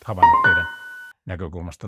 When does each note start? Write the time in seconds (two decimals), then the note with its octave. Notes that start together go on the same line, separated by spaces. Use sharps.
0.22 A#5
0.33 C6
0.44 F#6